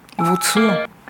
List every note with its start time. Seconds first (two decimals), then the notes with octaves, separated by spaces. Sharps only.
0.19 G#5 E6
0.57 A#3
0.69 D#5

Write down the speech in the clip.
Wozu?